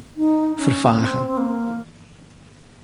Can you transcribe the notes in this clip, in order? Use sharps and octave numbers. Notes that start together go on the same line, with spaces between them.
D#4
C#4
A#3
C4
C4
A#3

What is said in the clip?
vervagen.